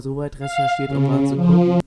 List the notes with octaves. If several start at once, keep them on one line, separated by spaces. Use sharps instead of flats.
F5
C#3
F3